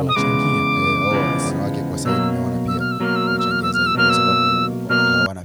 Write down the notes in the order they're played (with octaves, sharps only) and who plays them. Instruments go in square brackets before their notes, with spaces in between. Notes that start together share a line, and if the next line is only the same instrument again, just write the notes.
[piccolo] D#6
[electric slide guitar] E2 C#3 G#3 B3 [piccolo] D6
[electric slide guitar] E2 C#3 F3 G#3 B3
[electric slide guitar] B2 F#3 A#3 [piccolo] E6
[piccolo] E6
F6
E6
[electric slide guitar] B2 F#3 A#3 [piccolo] F6
[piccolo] E6
F6
E6
F6
E6
F6
E6
[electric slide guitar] B2 F#3 A#3 [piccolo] F6
[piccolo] E6
[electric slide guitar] B2 F#3 A#3 [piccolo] F6